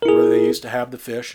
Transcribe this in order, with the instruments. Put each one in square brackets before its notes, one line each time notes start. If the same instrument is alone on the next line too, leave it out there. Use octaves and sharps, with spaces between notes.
[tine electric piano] A#4
E4
G#4